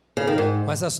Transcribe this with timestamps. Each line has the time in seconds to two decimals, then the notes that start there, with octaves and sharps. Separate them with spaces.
0.17 C#3
0.27 D#3
0.38 G#2